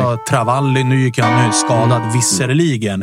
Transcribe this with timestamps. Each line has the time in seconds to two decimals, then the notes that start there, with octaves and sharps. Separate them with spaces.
0.14 A4
1.22 D#4 B4 D5 F#5 G5 A#5 C#6 D6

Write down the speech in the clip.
Alltså, Travalli. Nu gick han nu skadad mm. visserligen.